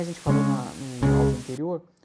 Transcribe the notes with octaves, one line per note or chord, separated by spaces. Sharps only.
C#3 G#3 C#4
C#2 C#3 G#3